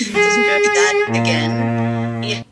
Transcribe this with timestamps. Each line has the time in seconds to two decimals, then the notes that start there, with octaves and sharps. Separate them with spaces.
0.13 G#4
1.09 A#2